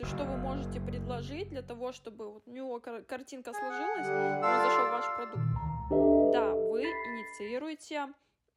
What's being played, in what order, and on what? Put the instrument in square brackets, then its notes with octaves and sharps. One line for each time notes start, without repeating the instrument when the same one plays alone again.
[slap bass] F#1
[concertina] G#4
F#5
[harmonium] D3 G3
[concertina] F4 A4 E6 [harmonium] D5 F5
[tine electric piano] A#2 D#3
C#2 A#5
D4 G4 A4 B4 D#5 E5
A4
B5 A6 B6 C7